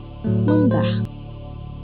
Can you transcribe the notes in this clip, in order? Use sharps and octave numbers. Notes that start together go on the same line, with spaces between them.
A2 F#3 A3
B4
C5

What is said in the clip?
mandar.